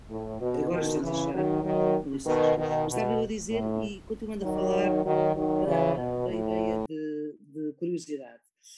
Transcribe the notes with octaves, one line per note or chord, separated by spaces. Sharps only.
A2
B2
B2 D#3
C#3 E3
D#3 F#3
D#3 F#3
B2 D#3
B2 D#3
B2
A2
D#3 F#3
D#3 F#3
D#3 F#3
C#3 E3
B2
A2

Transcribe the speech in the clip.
Agora estamos a chegar em condições. Mas estava eu a dizer, e continuando a falar da, da ideia de, de curiosidade.